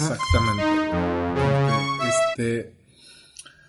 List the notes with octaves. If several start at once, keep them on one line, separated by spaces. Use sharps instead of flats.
C6
D#4
F2
C#3
C#6
E5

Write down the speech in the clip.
Exactamente, güey. Ente- Este.